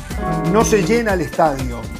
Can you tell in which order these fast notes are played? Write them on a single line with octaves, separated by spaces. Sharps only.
B3 G#3 F#4 E3 D#4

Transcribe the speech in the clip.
No se llena el estadio.